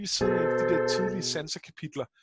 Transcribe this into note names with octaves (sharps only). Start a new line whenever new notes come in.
B2 G#4 A4 C5